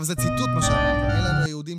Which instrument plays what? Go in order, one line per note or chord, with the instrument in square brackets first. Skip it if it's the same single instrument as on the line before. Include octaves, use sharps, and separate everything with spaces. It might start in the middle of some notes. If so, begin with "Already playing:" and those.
[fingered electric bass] B2 [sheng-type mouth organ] D#5
[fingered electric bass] B1 G#2 [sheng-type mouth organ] D4 D5 G5
[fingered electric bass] G#2 [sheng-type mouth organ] F#5 F6
[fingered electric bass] D3